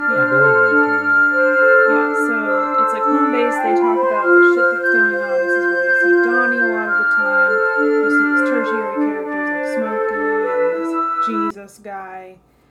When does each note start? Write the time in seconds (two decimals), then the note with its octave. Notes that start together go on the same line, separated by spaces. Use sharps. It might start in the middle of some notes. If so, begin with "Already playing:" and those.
Already playing: D4 F6
0.10 C5
0.41 A4
0.70 D4
0.99 D4
1.28 C5
1.58 A4
1.87 D4
2.17 D4
2.46 C5 E6
2.76 A4
3.06 D4
3.34 C5
3.53 A5
3.57 G5
3.63 F4
3.79 B5
3.94 C5
4.01 C6
4.23 F4 F6
4.52 C5 F6
4.81 F4 G6
5.11 C5 G6
5.40 F4
5.71 C5
6.00 F4
6.29 C5
6.58 F4
6.87 D4 F6
7.18 C5
7.47 A4
7.76 D4
8.05 D4
8.35 C5
8.65 A4
8.94 D4
9.24 D4
9.53 C5
9.83 A4
10.12 D4
10.42 B4 E6
10.70 E4
11.00 B4
11.30 E4